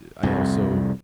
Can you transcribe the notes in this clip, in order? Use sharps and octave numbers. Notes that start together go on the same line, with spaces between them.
C2 F2